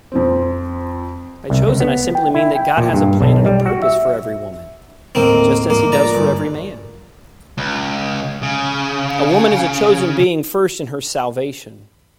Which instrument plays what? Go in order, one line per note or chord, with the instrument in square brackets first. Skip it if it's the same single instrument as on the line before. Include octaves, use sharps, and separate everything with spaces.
[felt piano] F2 F3 C4
[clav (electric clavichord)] C2
C#2
B3
G5
E4
G5
A#2
G2
B1
G3
F#4
E5
[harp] D#2 A2 D#3 [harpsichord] A#3 C4
[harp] G#2 F3 D4 [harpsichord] A#3
[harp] A#3 B3 F#4 [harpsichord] D5 A#5
[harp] G1
[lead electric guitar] C#2
C#3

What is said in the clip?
By chosen, I simply mean that God has a plan and a purpose for every woman, just as He does for every man. A woman is a chosen being first in her salvation.